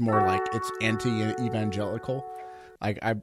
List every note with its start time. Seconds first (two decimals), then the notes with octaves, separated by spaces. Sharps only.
0.08 F#4 A4